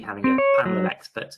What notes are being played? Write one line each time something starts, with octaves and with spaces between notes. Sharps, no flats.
C4
C#5
F#3